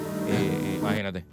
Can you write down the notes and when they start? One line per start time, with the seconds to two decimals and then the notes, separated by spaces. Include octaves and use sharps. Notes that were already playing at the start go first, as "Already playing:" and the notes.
Already playing: G2 D#3 A3 D#4
0.30 D#3 G3 B3
0.81 D#3 A3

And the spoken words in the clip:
Eh, eh, Imagínate.